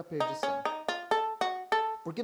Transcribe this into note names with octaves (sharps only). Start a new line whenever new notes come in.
D#4
C#4
D#4
F4
A4
F#4
A4